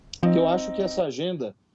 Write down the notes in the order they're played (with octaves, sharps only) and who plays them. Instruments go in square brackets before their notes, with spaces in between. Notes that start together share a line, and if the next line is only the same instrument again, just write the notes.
[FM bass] F3 [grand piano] C4 D#4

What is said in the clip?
que eu acho que essa agenda